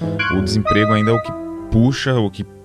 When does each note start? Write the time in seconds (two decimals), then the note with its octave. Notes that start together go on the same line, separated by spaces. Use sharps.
0.01 G#2 E3
0.19 C6 C#6 F6 F#6 G#6 D7
0.33 E2 F#3
0.65 D#5 D#6 B6
1.25 E4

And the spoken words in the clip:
o desemprego ainda é o que puxa, o que